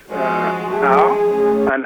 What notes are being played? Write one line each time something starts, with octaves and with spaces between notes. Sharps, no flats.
F3 G#3 F#4
F#3 A3 G#4
F3 G#3
A3 C#4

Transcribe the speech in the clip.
uh, are and